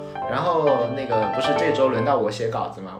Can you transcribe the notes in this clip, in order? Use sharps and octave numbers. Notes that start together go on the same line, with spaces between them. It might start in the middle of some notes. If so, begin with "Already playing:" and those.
Already playing: D3 G3 A4 D5
G5
C5 E5
C3 A3 D5 G5
A5
G5
E5
D5 G5
A2 A3 A4 D5
C5